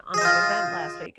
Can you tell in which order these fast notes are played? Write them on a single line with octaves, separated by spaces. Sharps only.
G#4 D#5 C5 F4